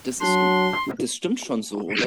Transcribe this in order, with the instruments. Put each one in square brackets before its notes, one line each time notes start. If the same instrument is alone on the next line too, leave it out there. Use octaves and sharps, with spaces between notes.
[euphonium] F#3 [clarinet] D4 [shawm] C6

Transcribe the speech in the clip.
Das ist, das stimmt schon so, oder?